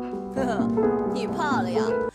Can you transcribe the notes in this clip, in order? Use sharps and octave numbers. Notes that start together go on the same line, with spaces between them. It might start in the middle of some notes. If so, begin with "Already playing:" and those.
Already playing: B3 F#4
G3
C2
A#2
A4
B3 G#4
G3
C2
A#2
A3 A4
A#4
B4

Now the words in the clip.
“呵呵，你怕了呀？